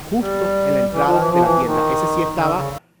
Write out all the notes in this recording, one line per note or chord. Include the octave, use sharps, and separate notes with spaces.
G3
E3
F3
E3
F3
E3
D#3
D3
C#3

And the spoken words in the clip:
justo en la entrada de la tienda. Ese sí estaba,